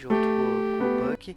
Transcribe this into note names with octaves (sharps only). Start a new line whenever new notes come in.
A3 G4
B3